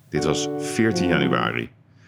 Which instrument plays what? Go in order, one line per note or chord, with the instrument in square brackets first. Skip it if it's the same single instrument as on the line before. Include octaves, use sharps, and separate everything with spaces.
[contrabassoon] D3 [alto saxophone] F#4
[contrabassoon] G#1 [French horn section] F3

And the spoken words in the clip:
Dit was 14 januari.